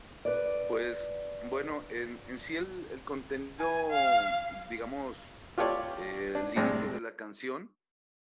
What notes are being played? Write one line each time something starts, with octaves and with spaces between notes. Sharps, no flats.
B4 D5
G#5
F5
F4 G4 A4 C#5 D5
D4
A2 C3 G3 G#3 D4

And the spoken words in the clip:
Pues bueno, en, en sí el, el, contenido, digamos, lírico de la canción,